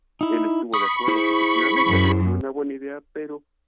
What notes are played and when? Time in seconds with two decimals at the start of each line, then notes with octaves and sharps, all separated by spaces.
0.21 D#4 E4
0.74 B5 C#6 D#6
1.08 E4 G#4 C5
1.87 F#2